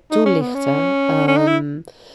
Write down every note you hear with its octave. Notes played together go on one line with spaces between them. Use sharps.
D#4
C#4
B3
C#4
C#4
D#4
E4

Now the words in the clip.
toelichten. Um,